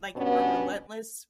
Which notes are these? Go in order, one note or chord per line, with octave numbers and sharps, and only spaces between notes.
G2 B2 B3 C#4